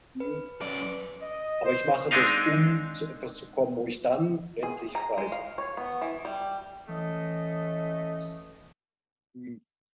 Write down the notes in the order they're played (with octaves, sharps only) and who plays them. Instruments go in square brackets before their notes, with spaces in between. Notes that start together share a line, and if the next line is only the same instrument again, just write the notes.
[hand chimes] B4
[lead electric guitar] F#2 D5
[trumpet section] D#5
C5
[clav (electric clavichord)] G#3 C4 D4 D#4 D#5 F5
[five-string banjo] G#4
A#5
G#3
F5
C#5
B3
E3
G3
[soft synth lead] E3 [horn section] A3 C#4 D#5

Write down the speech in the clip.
Gefühl, aber ich mache das, um zu etwas zu kommen, wo ich dann endlich frei sein kann.